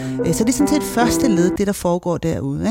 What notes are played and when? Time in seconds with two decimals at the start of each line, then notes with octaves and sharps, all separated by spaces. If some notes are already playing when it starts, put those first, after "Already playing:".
Already playing: C3
0.19 B3
0.60 G3
1.01 E3